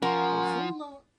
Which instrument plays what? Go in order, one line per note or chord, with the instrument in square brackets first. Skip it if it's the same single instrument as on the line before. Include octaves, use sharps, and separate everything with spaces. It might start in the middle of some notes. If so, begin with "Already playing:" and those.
[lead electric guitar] F3 [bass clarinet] C#4 [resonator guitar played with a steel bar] A#4 [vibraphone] F#5 C6